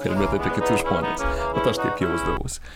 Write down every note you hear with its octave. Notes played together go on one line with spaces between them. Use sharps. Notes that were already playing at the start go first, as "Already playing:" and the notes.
Already playing: C#3
G#3
E3 A#3
G#3 B3
E2
B3 D#4
E3 C#4 E4
B3 D#4
C#3 A#3 C#4
A#3
E2 C#4 E4
D#4 F#4
E2
C#4 E4